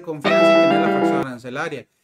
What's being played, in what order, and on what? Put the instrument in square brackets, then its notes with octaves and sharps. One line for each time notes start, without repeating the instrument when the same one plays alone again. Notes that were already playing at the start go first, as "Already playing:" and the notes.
[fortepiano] G3 [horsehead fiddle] E5
[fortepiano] E3
E3
[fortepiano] G3 [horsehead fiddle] F5
[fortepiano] G3
E3